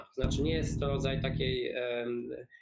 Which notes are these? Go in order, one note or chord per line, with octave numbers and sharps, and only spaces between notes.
D#1 A1 D#2 C#3